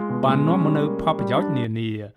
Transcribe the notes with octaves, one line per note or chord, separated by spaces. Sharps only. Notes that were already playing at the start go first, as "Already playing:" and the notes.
Already playing: G#3 F4
B2
G#3
C#4
G3
A#3
G3
G3
D4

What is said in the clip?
បាននាំមកនូវផលប្រយោជន៍នានា